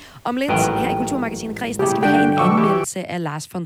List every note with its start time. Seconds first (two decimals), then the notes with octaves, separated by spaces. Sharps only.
0.48 A1 G#2 D#3 F#3 B4 G5
1.79 C2 A2 C#3 G4
2.03 G2 D3 D4 F#4 G4 G5
2.37 F#2 B2 D3 C#6 D6 E6
2.57 E3 G4